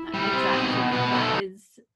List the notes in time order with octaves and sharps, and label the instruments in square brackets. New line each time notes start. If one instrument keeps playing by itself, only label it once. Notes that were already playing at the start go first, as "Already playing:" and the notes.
Already playing: [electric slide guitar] E4 E5
G3
C4
B2 D#4 D#5
B2
B2 B3 B4
A3 D#4 A4